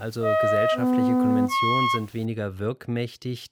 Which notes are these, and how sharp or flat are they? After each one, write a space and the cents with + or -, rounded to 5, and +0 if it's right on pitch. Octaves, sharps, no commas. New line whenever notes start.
D#5 +30
B3 +30
C#6 -35